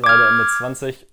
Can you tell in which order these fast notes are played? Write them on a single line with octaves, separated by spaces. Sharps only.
D6 G#6 F6